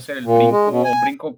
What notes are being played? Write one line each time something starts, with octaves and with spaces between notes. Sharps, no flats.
A#2
G#3
B2
G#5